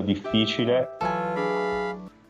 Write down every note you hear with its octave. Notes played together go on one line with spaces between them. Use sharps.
G4 E5
E3 F#3 F4 A4 B4 G#5
D4 G#4 F5 B5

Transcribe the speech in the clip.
difficile.